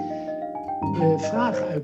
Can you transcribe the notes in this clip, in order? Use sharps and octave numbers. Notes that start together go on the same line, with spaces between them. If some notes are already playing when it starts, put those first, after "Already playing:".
Already playing: G2 F3 A#3 D#4 G4 F5 G5
D#5
D#5
F5
G#5
G5
G#2 D#3 G3 C#4 A#5
G5
D#5
C#5
C5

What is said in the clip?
De vraag uit